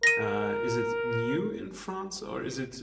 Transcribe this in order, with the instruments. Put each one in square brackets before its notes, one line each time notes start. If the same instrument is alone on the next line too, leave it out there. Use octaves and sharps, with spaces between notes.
[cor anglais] A#4 [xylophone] A#6 D#7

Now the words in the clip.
Uh, is it new in France or is it?